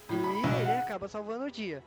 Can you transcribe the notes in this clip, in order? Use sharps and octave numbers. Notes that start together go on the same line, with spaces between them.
A2
B5
B1
F#5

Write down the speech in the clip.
E ele acaba salvando o dia.